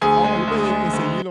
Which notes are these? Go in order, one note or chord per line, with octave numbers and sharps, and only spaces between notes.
D2 G#4 G#5
G#3
D2
G#3
D2